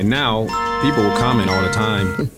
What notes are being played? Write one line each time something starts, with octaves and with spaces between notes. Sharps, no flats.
A#3 A#5 C6 E6 A6
G#3 A#4
F6 B6 C7